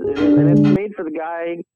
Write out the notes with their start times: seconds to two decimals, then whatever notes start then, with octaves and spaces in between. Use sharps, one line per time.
0.04 G#4
0.20 D4
0.36 D3
0.52 G#3